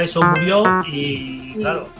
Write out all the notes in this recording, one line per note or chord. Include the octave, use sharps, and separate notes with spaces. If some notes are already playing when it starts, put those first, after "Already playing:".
F3
C5
F#3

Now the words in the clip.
eso murió y claro.